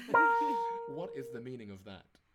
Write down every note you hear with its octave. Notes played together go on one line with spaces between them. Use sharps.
A#4 A#5